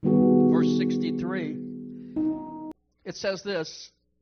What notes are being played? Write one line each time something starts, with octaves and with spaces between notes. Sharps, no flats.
D#3 G3 B3 F#4 G#4
D#4